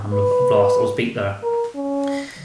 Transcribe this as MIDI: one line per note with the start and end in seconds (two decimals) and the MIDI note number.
0.13 0.98 71
1.43 1.66 70
1.75 2.23 61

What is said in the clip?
I'm, I've lost. I was beat there.